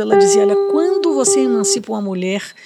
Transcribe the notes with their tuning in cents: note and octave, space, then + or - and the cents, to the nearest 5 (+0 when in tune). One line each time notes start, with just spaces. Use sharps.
G4 +25
G4 +15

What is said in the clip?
Ela dizia: olha, quando você emancipa uma mulher,